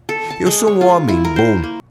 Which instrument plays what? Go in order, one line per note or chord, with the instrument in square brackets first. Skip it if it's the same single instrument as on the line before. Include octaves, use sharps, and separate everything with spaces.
[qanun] A4
A5
G#3
C#5
F4
E4
A#4
C5
A#3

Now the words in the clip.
Eu sou um homem bom,